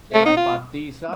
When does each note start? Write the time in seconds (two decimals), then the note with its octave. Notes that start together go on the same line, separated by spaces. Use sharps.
0.14 A3
0.26 D#4
0.37 F4